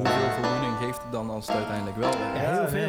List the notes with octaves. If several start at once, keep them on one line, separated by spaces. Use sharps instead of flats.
D#3 A3 B3 F4 F#4
D4 B4
A3 A#3 F5
E3 C4 E4 F4 A#4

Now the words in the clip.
Hoeveel maar... voldoening geeft het dan als het uiteindelijk wel werkt? Ja, heel veel.